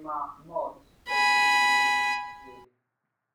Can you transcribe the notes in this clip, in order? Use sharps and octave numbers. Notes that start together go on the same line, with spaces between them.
G#5 B5